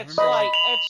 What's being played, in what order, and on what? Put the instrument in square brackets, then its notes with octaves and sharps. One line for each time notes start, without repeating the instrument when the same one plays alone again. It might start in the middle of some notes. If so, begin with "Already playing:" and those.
[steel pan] D#5 [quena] B5
[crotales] F7 F#7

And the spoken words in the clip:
it's remember like it's